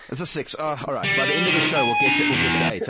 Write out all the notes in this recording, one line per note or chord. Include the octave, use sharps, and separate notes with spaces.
G3
D#3 F3
G#5
D4 A#5
E2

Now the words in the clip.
It's a six. Oh, all right. By the end of the show, we'll get to we'll get to eight.